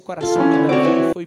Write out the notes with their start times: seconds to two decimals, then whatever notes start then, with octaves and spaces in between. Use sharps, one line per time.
0.21 F4 A4
0.36 E3 C#4
0.53 D3
0.69 C4 F#4 C#5 D5 D6
0.83 E3 F#3